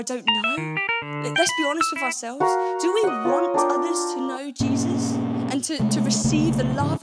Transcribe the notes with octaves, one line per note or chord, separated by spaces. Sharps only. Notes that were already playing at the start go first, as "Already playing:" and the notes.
A#5
E5
D#3
G4
A#4
D3
G5
B5
E6
E4
F#4 A#4 F5
D#5 F#5
F4 A#4 C#5
D4 A#4 G5 D6
G#2 B2 A#3 C#4
C3 G#3 A3
B1 C#3 A3 A#3
G#2 C#3 E3